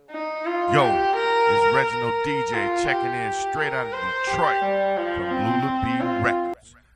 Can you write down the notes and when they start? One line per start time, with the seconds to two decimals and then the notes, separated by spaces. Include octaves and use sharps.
0.11 D#4
0.46 F4
0.80 G4
1.15 A#4
1.85 A#4
2.54 F4
2.89 G4
3.58 A#4
3.93 C5
4.27 G4
4.61 G3
4.97 F3
5.31 C4
6.01 F4